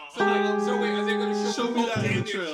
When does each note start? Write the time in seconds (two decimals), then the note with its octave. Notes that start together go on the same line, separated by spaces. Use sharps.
0.20 G#3 G4 G#4
1.59 A#3 B3
1.96 A2 C3 G3